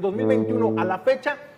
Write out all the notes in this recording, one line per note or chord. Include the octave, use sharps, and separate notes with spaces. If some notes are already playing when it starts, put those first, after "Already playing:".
A2
A2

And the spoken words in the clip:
2021 a la fecha